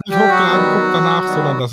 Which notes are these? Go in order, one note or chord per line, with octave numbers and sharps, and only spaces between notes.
G3 G4
F#3 F#4
D#3 G3 B3
D#3 G3 B3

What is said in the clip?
Bild hochgeladen, guck danach, sondern dass